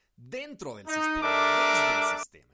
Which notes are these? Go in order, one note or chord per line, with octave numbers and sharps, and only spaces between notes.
D#4
G3 D4 A4 A#4 E5 D6